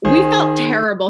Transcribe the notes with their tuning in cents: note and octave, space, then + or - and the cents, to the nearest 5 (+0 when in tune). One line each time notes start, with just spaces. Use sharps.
D#3 -10 G#4 +0 C5 +35